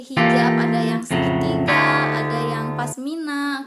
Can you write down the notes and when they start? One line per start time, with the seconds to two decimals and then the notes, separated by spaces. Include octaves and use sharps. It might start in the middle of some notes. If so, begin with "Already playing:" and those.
0.17 E3 A#3 F4 G4 A4
1.11 F2 A2 C#3 F#3
1.68 D2 D3 D#4 F4 G4 C#5